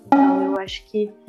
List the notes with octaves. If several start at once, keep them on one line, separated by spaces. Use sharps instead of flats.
C#4